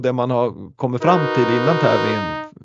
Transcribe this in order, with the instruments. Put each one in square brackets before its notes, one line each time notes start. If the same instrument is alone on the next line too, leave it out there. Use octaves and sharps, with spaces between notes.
[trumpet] D#4 [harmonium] F#4 A#4 B4